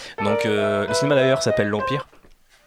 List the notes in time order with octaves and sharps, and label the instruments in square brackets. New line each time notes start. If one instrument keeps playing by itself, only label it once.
[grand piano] A4
[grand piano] A#4 [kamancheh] D5
[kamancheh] E5
[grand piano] B4 [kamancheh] E5
[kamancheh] E5
D#5
[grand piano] C5